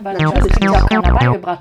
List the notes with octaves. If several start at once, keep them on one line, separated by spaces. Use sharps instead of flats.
D#3
G1
D1
G3
G1
A3
B1
B2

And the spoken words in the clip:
Weil Natürlich das kriegt nicht. ja auch keiner beigebracht.